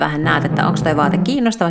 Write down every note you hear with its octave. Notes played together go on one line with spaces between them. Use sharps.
C3 E3
C3 D#3 G#3
C#2 B2
F3 G3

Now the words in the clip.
vähän näet, että onko tuo vaate kiinnostava,